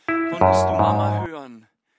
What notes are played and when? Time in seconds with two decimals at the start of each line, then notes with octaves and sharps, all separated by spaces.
0.08 E4
0.41 F#2
0.79 G#2